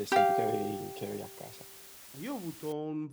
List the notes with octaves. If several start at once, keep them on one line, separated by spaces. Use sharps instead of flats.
G4 F5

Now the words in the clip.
esempio, che avevi, che avevi a casa? io ho avuto un-